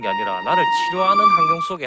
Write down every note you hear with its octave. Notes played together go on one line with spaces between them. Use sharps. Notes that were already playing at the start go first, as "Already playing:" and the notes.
Already playing: A#5
A#5
D6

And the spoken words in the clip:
게 아니라 나를 치료하는 환경 속에